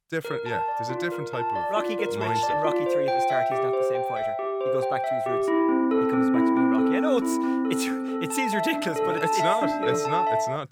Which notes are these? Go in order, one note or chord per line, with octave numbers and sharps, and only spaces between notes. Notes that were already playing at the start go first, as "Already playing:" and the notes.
A#4
A5
D5
F4
A#4
A5
D5
F4
A#4
A5
D5
F4
C5
G5
E5
G4
C5
G5
E5
G4
C5
G5
E5
G4
E4
C4
A4
C4
E4
C4
A4
C4
E4
C4
A4
C4
A4
A5
E5
D4
A4
A5
E5
D4
A4
A5
E5